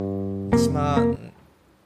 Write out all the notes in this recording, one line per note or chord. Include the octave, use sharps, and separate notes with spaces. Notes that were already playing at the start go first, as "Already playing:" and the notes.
Already playing: G2
F2 C3 A#3
A#3